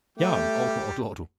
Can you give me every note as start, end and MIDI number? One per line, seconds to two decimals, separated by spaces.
0.18 0.96 55
0.18 0.85 57
0.18 0.96 67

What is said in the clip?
Ja, Auto, Auto, Auto.